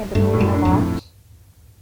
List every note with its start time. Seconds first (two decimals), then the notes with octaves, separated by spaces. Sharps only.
0.15 G2 A3
0.33 A2
0.41 F#2
0.53 D4
0.65 F2
0.72 A2